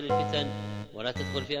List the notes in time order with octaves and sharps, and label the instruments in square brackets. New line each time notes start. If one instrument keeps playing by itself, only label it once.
[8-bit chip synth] G#2 [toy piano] B4 F#5 C6
[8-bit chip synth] F#2 B6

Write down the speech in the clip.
للفتن ولا تدخل في